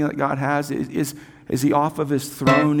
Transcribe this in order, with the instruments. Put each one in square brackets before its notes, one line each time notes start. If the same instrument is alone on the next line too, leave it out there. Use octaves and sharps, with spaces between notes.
[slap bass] D3 [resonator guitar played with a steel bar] C4 C5 [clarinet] E5